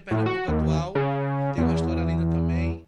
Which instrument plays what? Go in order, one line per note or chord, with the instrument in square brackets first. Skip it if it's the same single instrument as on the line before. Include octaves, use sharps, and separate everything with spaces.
[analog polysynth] A2
F#4
D#2
C#3
E2